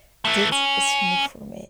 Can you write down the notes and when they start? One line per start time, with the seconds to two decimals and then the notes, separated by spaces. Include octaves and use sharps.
0.25 E3 A3
0.52 C#4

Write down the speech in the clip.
dit is genoeg voor mij.